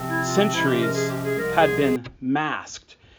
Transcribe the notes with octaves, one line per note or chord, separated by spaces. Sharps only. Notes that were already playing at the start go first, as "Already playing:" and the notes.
Already playing: C3 F3 C4
E4
F4
G4
C3 F3 G#3 C#4 E4
G4
A#4
G#4
G4
G#4
C2 C3 F3 G#3 A#4
G#4
G#4